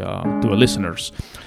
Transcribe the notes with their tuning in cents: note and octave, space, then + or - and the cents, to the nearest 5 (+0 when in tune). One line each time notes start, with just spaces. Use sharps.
G#3 +0 D4 -45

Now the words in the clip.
uh, to the listeners.